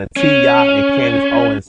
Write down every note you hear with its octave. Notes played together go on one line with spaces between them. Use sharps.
C#4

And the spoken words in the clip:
of T.I. and Candace Owens.